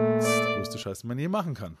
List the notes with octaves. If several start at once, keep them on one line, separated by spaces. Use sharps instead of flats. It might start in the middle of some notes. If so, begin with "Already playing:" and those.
Already playing: A#2 A3
D5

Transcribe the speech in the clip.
das ist der größte Scheiß, den man je machen kann.